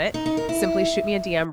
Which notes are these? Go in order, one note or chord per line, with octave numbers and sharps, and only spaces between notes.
D#4
D#4
A#4
E4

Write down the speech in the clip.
it, simply shoot me a DM